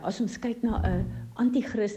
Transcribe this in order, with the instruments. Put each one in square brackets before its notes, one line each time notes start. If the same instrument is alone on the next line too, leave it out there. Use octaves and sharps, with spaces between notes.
[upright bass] E3
E2
B2
C3
A#2